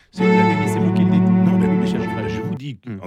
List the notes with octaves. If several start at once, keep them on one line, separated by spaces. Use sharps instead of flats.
A2 F#3 A4
A4
A4